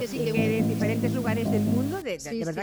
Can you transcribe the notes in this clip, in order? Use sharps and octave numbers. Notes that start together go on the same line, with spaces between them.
D#3
A1
A1
A1
A1
G#1
G#1
G#1